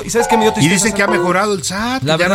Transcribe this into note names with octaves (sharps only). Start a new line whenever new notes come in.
A#4 C5 C#5 F#5 G#5
E5 F#5 A5
E5
F4 B4 C5 F5 B5 C#6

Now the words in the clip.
¿no? ¿Y sabes qué me dio Y dicen que ha mejorado el SAT, La ya no